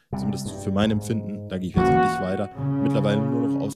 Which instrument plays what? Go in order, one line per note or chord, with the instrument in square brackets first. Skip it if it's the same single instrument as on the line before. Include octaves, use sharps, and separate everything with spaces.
[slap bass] C3 G3
G2
G#2
[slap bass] E3 A#3 C#4 [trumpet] F#4
[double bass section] C#3